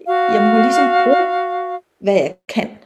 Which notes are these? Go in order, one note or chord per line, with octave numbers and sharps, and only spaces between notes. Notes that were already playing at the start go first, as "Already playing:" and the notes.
F#4 F5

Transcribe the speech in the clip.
jeg må ligesom bruge, hvad jeg kan.